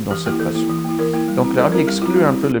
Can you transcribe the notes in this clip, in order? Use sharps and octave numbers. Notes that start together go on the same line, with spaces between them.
E3 G4
A#3 E4 G4
E3 A4
A#3 E4
E3
A#3 E4
E3 A#4
A#3 E4
G3
C4 E4
G3 A4
C4 E4 A#4
G3 G4
C4 E4 F4
G3 G4
C4 E4